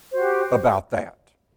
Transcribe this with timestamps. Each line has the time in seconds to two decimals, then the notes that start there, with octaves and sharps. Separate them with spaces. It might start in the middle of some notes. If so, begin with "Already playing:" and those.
0.11 C5
0.15 F#4
0.19 G4